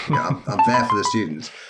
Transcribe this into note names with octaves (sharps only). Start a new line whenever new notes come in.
B5
A5
B5
C6
B5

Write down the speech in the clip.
you know, I'm, I'm there for the students,